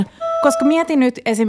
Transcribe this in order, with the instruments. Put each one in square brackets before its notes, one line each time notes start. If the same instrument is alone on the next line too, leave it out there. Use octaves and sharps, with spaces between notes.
[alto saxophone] E5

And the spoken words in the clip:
Jep. Koska mietin nyt, esim.